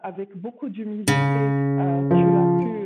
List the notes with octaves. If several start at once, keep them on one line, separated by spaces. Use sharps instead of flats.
C#3
F3